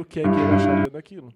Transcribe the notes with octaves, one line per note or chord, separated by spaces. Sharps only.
G2 E4
G2